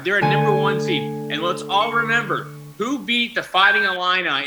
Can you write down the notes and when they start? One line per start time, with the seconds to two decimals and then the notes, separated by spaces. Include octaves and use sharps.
0.21 D3 A3 G#5 D#7
1.81 C#6
3.63 G6